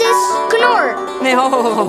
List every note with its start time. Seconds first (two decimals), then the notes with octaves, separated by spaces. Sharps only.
0.04 F#4 G#5 B5
0.30 A3 D4
0.59 A#3 C4 F#4 D5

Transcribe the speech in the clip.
is Knor. Nee, ho, ho, ho,